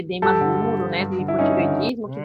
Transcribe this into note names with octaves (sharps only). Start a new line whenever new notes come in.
G2 G4 A4
D3
G2
D3
G2
D3
E4
G2 C#4 D#4
D3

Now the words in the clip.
edema duro, né, do hipotireoidismo, que uhum.